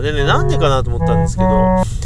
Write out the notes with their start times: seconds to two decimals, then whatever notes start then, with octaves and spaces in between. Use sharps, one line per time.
0.14 C#3
0.96 E3
1.36 F#3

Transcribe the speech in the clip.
でねなんでかなと思ったんですけど